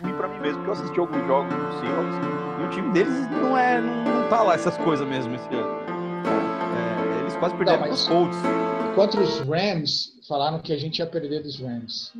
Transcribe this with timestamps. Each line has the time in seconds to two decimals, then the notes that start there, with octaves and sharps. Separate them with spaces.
0.04 D3
0.40 F3 C#4
0.77 D3
1.13 F3 C#4
1.51 D3
1.86 F3 C#4
2.23 D3
2.60 F3 C#4
2.96 E3
3.32 A3 D4 G4
3.68 E3
4.06 A3 D4 G4
4.41 E3
4.78 A3 D4 G4
5.15 E3
5.52 A3 D4 G4
5.88 F3
6.25 A3 C#4 E4 A4
6.61 F3
6.97 A3 C#4 E4 A4
7.35 F3
7.70 A3 C#4 E4 A4
8.07 F3
8.44 A3 C#4 E4 A4
8.80 A3
9.17 E4 A#4